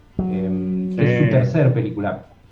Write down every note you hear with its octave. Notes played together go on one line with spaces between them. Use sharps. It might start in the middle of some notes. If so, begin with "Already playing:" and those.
F#3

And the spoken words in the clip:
que es su tercer película